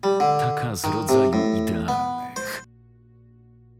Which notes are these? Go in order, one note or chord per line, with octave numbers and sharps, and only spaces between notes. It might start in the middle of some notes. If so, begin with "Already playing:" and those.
G3
D3
D#3
C3
A2
B3
C5